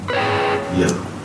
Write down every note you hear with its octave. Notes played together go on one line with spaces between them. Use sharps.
G#4 B4 C#5 G5